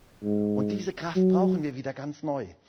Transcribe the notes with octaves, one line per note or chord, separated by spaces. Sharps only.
G#2
F#3